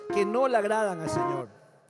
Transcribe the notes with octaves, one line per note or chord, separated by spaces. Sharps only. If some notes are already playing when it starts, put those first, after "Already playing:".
Already playing: G#4
F4
D#4
F4 F#4